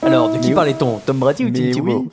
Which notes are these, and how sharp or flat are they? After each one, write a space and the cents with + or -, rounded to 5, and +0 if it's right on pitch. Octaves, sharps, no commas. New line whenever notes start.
E4 -40